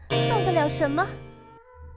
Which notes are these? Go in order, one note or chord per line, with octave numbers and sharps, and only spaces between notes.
C3 D#3 A#3